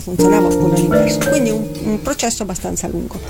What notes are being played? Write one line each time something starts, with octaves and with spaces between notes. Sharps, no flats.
F3 D4 A#4
D#3
A3 B4 D5
C#5